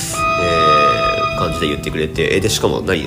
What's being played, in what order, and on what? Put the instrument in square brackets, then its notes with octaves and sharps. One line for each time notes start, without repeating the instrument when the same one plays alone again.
[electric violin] E5 D#6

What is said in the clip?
えー、感じで言ってくれてえでしかも何？